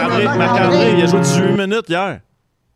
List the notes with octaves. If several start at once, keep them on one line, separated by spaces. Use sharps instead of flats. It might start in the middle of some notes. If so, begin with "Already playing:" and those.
Already playing: A#1 A#3
A#2
F#3
F3
F3
C#3
F3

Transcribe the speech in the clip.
Marc-André- il a joué 18 minutes hier.